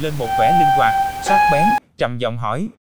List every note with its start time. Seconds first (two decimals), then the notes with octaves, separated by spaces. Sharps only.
0.24 G5
1.26 G#5